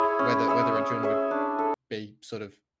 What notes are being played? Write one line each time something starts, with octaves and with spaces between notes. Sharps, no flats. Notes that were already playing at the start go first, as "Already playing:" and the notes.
Already playing: E4 G#4 C#5
C#4
G#4 C#5 E5
C#4
G#4 C#5 E5
D4
A4